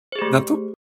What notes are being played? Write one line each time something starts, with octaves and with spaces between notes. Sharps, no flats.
A3 G4 G#4 C5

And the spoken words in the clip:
nettopp.